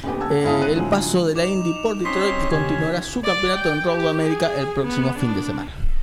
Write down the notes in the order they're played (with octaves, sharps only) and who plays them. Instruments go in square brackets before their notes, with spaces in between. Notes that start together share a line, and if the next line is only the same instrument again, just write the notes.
[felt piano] D#1 D2 B3 G4
F#5 A5 E6 G#6
G1 G#3 E4 F5 A5 D#6
C4 F#6 D#7
A2 D3 F3 F#3 G#3
[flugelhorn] D#4 [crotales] D6 E7 F7
[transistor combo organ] C4 C#4 D#4 [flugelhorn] C#5 [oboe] C6 [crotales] B6
[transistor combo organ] D#2 C#3 [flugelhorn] G4 [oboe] G#5
[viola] D5
G5
G4
G#4
B3
D4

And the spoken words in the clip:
eh, el paso de la Indy por Detroit que continuará su campeonato en Road America el próximo fin de semana.